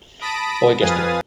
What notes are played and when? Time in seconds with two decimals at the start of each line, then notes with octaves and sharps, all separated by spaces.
0.21 A5 B5 D#6 A#6 B6 D7
0.81 F2 B4 F5 G#5 D#6 A6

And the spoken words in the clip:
oikeasti